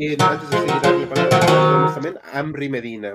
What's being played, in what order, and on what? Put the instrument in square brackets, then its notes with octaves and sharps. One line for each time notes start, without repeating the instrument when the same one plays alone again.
[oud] D#3 F#3
F3 G#3
D#3 F#3
F3 G#3
D3 F3
D#3 F#3
F3
D#3 F#3